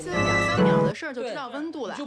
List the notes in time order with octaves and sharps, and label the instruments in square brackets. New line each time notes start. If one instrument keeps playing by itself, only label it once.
[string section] G#1 E6 B6 [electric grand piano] F3 G#3 [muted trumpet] D5
[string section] D3 [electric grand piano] E3 G#3 [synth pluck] F#3 A3 F#6 [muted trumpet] B4